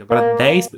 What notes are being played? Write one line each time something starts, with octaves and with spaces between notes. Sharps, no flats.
A#3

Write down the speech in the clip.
Agora 10.